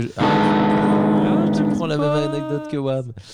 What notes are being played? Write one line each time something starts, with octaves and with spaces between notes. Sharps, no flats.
D#3 G#3 B3 D4 A4